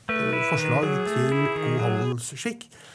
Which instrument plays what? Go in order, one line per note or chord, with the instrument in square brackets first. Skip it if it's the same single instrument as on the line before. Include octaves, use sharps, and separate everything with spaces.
[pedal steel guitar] A3 [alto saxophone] B4
[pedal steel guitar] E4
D#3
[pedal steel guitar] F#3 [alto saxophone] G#4
[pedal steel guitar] A3
E4
D#3
F#3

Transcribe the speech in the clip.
øh, forslag til god handelsskikk,